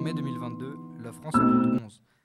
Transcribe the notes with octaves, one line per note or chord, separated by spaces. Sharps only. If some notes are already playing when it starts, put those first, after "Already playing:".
Already playing: E3 B3 D#4 C6
B2 A3 C4 D#4 E6